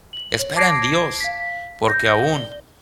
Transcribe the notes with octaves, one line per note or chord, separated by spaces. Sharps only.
F#7
C#5
A5 D6 G#6 A#6 C7 D7
F5 B6
G6 A#6
D5 G7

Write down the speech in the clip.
Espera en Dios, porque aún